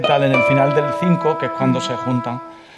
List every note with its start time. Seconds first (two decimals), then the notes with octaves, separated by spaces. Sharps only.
0.04 D#5
0.34 E4 D5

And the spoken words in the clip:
tal, en el final del 5, que es cuando se juntan.